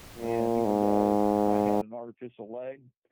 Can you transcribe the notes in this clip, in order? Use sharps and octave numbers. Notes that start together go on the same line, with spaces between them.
A#2
G#2